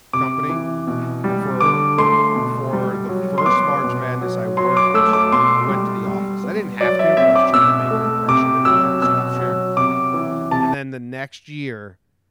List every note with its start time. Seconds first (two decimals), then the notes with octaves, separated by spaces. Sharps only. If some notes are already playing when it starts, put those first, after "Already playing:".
0.13 C3 D6
0.49 E3
0.87 B2
1.24 G3
1.61 D3 D6
1.98 A3 C6
2.36 B2
2.73 G3
3.09 F#3
3.38 C6
3.46 B3 D6
3.83 B2
4.21 F#3
4.57 F#3 C6
4.77 D6
4.94 A3 E6
5.13 D6
5.32 B2 C6
5.69 G3
6.06 G3
6.44 B3
6.80 F#3 D5
6.99 E5
7.17 C4 E5
7.36 D6
7.54 B2 E6
7.91 A3
8.28 C3 D6
8.65 F#3 E6
9.02 B2 E6
9.39 F#3
9.77 C3 D6
10.14 E3
10.51 C3 A5